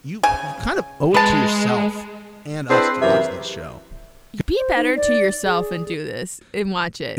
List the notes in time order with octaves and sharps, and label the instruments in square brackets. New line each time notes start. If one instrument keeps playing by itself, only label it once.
[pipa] C#3 G#5
[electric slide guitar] G#3 [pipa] B4 A5
[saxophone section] C4 D4 E4 G#4 B4 C5
F#2 C3 E3 F#3 A#4 E5
[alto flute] C5
D#4
D5
G#4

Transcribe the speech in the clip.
you you kind of owe it to yourself and us to watch this show. Be better to yourself and do this and watch it.